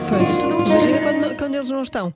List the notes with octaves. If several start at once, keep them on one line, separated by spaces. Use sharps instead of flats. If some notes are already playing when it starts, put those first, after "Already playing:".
Already playing: F2 D#3 F#3 A#3
F#4
D4 F4
F4
D#4
D4
D#4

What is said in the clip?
Pois. Tu não descansas, Imagina quando, tu- quando eles não estão.